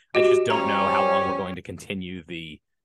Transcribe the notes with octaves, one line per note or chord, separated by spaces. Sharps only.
F#4 G4 D#5
F3 G3 C#4 A#5 F7